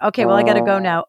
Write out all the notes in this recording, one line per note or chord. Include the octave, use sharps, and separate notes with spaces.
A#2